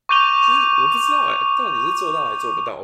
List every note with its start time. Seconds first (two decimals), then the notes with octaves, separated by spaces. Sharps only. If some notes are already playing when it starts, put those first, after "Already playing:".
0.09 C#6 D6 G6 D#7 F7 G7